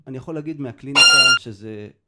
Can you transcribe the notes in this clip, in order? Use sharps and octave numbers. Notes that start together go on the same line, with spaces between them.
F6